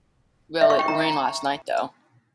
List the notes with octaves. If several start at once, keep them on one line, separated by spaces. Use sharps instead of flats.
E5
C#6
G5
A#5